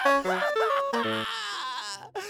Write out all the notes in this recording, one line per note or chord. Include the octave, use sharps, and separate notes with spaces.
C#4
F#3
D5
A4
C#5
A#3
A2